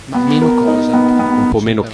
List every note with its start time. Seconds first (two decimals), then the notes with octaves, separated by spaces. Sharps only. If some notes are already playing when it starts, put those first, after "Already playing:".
0.14 B3
0.42 A#4
0.67 D#4
0.94 B3
1.19 B3